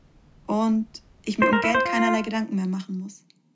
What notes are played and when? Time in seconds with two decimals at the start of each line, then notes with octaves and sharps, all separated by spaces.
1.42 C5
1.53 A#4
1.64 E4
1.75 C5
1.85 F4